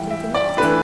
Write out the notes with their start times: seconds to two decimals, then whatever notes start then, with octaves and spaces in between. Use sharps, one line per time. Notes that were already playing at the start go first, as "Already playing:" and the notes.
Already playing: E3 G3 E4 G5
0.10 E5
0.34 D5
0.57 E3 A3 D4 B4